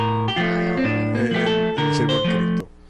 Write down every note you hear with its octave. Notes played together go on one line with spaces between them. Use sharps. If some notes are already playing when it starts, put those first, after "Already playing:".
Already playing: A2 A#4
G4
F3 A3 F4
C4
A2 D4
A#3
F3 A3 G4
A4
D3 A#4
C5
F3 A3